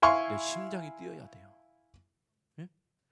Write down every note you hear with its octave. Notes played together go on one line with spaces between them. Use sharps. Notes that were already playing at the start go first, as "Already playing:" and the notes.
E4 F5 G#5 C6 C#6